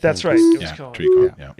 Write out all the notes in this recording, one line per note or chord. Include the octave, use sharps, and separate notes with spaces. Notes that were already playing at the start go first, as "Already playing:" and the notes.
E4
F#4